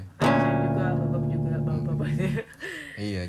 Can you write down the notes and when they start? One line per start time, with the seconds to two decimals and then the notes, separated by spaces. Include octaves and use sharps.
0.22 D2 A#2 C#4